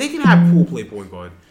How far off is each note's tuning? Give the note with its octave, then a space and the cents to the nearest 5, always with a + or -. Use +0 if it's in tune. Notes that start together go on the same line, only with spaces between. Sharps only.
F3 -30